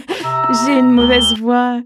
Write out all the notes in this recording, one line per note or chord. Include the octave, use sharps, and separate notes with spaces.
C3 A#5 E6
D2 G7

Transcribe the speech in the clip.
J'ai une mauvaise voix.